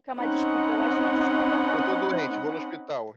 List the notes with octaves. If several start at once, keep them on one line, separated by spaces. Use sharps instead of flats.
C4 C#4 D#4 D#5 F#5 B5